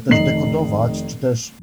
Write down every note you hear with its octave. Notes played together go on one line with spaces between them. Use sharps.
F1 D#3 D#5 A#5 C7 F#7